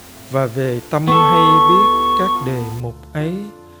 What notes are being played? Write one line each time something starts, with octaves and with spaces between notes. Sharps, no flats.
B3 A4 C#6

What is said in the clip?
và về tâm hay biết các đề mục ấy.